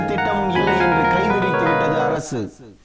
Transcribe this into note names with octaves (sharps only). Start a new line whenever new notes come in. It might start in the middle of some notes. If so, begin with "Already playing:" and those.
Already playing: F#2 D#3 G#3 F5 G#5
F#5 A#5
D#2 C#3 F3 G#3 G#5 B5
F#5 A#5
F5 G#5
A#4
A#4
A#4
B2 G#3 B3 B4
B4
A#4 C#5
F5
B4 D#5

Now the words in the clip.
திட்டமும் இல்லை என்று கைவிரித்து விட்டது அரசு.